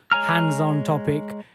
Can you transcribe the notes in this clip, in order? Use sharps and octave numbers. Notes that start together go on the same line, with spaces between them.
G#3 C#5 G#5 A#5 F6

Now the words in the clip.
hands-on topic?